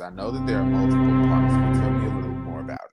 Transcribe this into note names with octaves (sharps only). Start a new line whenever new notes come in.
G1 C3 C4